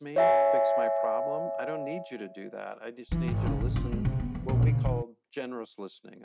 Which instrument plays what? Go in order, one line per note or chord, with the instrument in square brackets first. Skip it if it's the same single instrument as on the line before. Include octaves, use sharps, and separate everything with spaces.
[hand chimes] C#5 E5 G#5
[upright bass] E3
G#1
C#3
A1
F4
G#3
C3
B3
E3
A#1
C#3
D#3